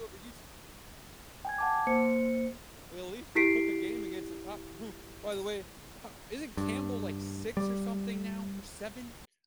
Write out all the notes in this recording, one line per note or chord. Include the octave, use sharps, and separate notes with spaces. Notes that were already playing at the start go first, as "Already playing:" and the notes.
G5 G#5 G#6
F#5 A5 D6
A#3 C5 C#7
E4 G4 B6 C7 D7
G2
G3